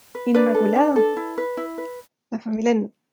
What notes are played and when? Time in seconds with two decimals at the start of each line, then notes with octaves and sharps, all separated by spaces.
0.15 B4
0.34 D4 B4 D5
0.54 A4
0.76 D4
0.96 A4
1.17 E4
1.38 B4
1.57 E4
1.78 B4